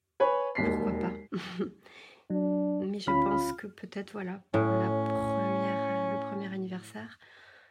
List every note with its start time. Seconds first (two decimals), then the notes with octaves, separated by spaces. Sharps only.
0.20 B4 C#5 G#5 B5
0.55 E1 D#2 B6 C7
2.30 F#3 D4
3.07 D2 C#4 F4 B5 F6
4.54 A2 C#4